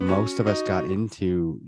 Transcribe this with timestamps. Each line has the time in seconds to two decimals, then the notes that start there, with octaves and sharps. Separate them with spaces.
0.01 B3
0.08 C#4 F#4
0.47 D#4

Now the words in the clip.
most of us got into